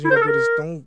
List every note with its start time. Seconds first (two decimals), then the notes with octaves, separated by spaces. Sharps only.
0.05 E4
0.10 C5
0.16 A#4
0.22 A4
0.27 A#4